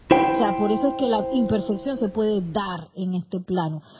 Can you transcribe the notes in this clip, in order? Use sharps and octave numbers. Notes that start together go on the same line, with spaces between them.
E4 C5 G5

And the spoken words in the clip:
O sea, por eso es que la imperfección se puede dar en este plano,